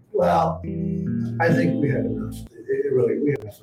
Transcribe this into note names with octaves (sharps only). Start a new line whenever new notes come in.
F2
E3 G3
A#2
A3 C4
A1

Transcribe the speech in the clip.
Well, I think we have enough. It- it really, we have enough.